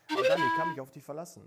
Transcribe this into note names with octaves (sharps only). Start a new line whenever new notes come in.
D#4
G4
C5
C#5
E4